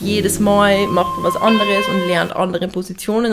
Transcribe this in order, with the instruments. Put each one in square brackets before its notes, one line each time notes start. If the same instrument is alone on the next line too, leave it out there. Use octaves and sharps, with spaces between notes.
[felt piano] F#2 E3
[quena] C6
[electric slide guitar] C5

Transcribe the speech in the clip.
Jedes Mal macht man was anderes und lernt andere Positionen.